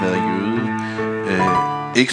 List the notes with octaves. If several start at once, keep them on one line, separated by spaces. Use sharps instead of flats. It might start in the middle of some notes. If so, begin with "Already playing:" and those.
Already playing: A2 A5
A3
A2
A3
D3 B5
D6
B5